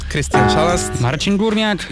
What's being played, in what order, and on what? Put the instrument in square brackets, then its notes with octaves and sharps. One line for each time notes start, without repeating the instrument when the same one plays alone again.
[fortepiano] G#2 [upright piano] F#4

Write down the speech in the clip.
Krystian Szalast. Marcin Górniak.